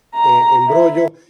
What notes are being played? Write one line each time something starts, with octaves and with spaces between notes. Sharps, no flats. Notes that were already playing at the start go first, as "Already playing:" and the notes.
A#5
E4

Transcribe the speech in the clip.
eh, embrollo.